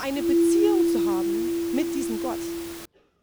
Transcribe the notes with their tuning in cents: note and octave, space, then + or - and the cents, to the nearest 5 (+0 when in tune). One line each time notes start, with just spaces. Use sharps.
E4 +40